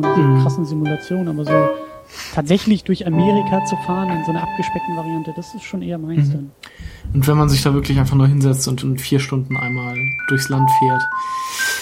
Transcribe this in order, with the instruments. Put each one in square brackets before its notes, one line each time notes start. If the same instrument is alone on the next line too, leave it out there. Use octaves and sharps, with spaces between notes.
[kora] E4 G4
G5
D#4 C#5
[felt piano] C#3 G3 [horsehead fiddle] A5
[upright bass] D#3
E2 G#2
F3 G#3
D#1 D2
G2 G#3
D#3
[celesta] C7
D7
F#6
A5
F#6
C6
G6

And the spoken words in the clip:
und diese Mhm. krassen Simulationen, aber so tatsächlich durch Amerika zu fahren in so einer abgespeckten Variante, das ist schon eher meins Mhm. dann. Und wenn man sich da wirklich einfach nur hinsetzt und in vier Stunden einmal durchs Land fährt,